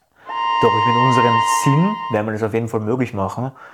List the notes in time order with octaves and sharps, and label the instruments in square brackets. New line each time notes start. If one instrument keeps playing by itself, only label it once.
[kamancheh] A#5 C6